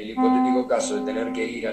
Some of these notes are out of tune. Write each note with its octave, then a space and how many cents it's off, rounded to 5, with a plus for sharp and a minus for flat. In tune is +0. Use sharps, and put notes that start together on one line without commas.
C4 -35
C4 -30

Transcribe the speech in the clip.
el hipotético caso de tener que ir a